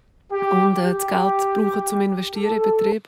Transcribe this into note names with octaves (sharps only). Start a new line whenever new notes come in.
G4
G4
A4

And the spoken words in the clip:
können und äh, das Geld brauchen zum Investieren im Betrieb.